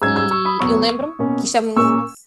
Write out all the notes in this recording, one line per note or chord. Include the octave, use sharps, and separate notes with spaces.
G#2 F#3 C#4 E6 G#6
E6 G#6
C#6 E6
B5 D#6
E2 B2 F#3 B3 C#6 E6
B2 A#3 C#4
A#2 A#3 C#4 C#6 E6